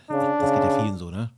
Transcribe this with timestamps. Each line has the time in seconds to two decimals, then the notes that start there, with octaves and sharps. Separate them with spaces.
0.11 C#3 D4
0.40 C#3